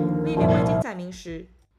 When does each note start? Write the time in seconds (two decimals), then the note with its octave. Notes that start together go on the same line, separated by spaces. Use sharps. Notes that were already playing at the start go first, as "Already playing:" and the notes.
Already playing: D#2 D3 F3 A#3
0.37 C2 A#2 F3